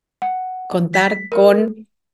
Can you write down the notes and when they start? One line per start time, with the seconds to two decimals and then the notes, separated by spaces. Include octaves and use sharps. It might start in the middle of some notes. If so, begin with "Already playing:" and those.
0.22 F#5
0.94 B6
1.32 A#4